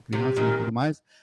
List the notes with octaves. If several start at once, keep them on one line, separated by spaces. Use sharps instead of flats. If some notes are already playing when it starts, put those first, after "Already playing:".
C3
A#2 D#3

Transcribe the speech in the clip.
crianças e tudo mais,